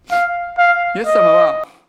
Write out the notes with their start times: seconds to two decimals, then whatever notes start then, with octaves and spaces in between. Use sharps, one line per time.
0.11 F5
0.58 F5
1.06 D#5